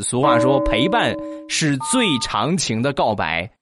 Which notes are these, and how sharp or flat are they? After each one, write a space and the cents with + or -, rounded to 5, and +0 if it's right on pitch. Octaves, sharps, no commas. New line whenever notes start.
D#4 +5 D5 -30 C6 -40
A5 +45 D#6 -45